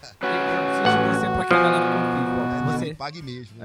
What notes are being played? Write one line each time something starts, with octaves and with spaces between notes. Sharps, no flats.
C#4 F#4 B4
A1 F#5
B2 F3 A#4 G#5